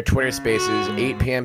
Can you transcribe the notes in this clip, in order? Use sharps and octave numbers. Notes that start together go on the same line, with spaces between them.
C#3
F#4
G#2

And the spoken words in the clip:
Twitter Spaces, 8 p.m.